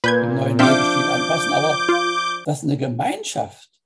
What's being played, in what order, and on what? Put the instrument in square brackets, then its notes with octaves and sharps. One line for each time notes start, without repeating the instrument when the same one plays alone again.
[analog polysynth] A#2 [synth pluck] B4 G6 G#6
[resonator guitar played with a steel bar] F3 D4 [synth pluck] C4 E5 F6 [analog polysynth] D6 G6
[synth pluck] F4